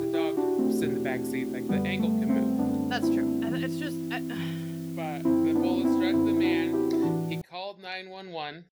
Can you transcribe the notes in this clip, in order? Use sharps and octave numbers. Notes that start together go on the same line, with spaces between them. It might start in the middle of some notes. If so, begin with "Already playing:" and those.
Already playing: E2 B2 E4 G4
E4 G4
D4 F#4
A3 C4
E2 B2
F#2 D3 G3 B3
A3
A3 C4
F#2 D3 B3 D4
C4 E4
G2 E3
G2 E3
F#2 D3 C4 E4
B3 D4
C4 E4
F#2 D3 C4 E4
E4
D4 F#4
E4 G4
E4
A2 E3 D4 F#4